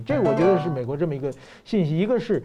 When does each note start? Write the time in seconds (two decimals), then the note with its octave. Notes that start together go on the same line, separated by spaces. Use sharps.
0.10 C3
0.25 A3 E5
0.37 C5
0.41 B2 D5